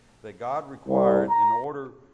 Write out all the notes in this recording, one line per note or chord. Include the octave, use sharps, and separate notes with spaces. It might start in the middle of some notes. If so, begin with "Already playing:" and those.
C2
A#5